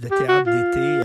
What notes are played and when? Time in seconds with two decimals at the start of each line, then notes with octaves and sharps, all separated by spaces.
0.11 G4
0.28 F#4
0.47 F4